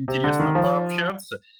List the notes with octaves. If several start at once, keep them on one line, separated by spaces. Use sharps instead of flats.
C3
D3
D#3
F3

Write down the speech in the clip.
интересно пообщаться.